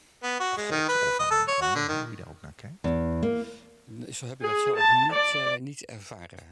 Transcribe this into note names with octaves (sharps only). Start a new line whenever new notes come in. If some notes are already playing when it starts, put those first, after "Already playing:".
B3
F#4
G#3
D#3
B4
D#5
A4
C#5
F#4
D3
D#3
E2
A#3
G#4
A5
D5